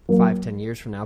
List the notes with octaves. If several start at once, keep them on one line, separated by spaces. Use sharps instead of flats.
F#3 A#3